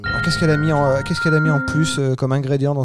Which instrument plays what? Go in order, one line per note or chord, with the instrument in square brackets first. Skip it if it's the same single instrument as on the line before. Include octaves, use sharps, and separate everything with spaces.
[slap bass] D1 G#1 G#2 [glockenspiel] F6 A#6 G7
[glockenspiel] F#6
A#5
F6
[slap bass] C4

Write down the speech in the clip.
Alors qu'est-ce qu'elle a mis en, qu'est-ce qu'elle a mis en plus comme ingrédient dans